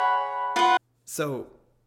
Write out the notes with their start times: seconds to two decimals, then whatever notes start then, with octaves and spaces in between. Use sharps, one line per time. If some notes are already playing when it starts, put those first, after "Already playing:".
Already playing: G#4 C#5 F#5 B5
0.56 F4 B4 F#5